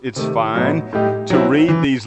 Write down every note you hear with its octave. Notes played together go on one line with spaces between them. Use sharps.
C3 D#3 A3
A2 F#3 B3 D#4
A2 G3 D#4 G4
F#3 C4 E4
E3